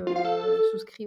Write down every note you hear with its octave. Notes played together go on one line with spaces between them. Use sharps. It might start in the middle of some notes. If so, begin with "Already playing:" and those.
F4
F5
A4